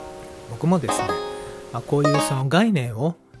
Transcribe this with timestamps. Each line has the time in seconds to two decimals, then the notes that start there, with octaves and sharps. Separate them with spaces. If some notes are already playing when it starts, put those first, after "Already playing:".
Already playing: D#3 F#3
0.88 F#3 C4 D#4 G#4
0.99 F#4
1.09 G#4
2.04 D#5
2.14 G#3 D#4 C#5